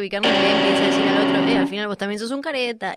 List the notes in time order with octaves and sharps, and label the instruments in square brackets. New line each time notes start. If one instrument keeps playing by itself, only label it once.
[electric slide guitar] C#4 F#4 G4 C#5 D5 G5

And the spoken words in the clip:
Vikernes le empieza a decir al otro, eh, al final vos también sos un careta